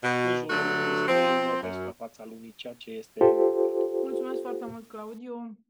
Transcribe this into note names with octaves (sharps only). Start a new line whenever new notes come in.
B2
G2 D3 F#3 A3 F#4
F3 C4
F#2
F4 G4 A4 C5